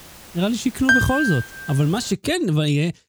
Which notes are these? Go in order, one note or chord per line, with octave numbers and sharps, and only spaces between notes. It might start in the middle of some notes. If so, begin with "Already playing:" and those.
G6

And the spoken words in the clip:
נראה לי שיקנו בכל זאת. אבל מה שכן יהיה,